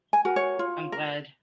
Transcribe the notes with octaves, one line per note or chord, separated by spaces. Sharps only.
G#5
F#4 A#4
C#5
F4
A#4